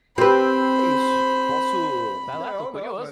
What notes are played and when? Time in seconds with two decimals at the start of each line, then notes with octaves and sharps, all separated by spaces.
0.18 C4 G4 B4 C5 B5